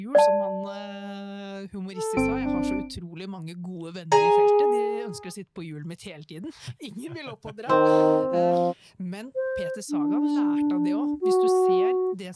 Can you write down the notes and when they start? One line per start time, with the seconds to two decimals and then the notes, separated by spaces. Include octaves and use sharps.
0.15 D5 A5
1.95 A4
2.17 G1 C4 D7
2.45 D4
4.12 G#4 G#5 A#5
7.69 D#3 C4
8.33 F3
9.36 C5
9.89 D4
11.21 F#4